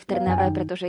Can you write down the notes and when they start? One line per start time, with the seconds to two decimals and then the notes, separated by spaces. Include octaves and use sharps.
0.08 B3
0.14 F5
0.26 F#2 G#5
0.38 G5
0.44 D#3